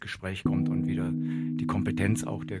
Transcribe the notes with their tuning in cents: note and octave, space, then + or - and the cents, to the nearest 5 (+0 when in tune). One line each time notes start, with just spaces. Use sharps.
D#3 +5 B3 +0